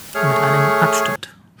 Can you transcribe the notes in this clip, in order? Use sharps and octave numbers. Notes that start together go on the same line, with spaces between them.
A3 G#4 C#5 F6